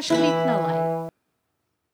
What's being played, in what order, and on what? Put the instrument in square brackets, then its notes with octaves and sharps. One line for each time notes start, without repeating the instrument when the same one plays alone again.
[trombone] E3 [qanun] E4 B4 B5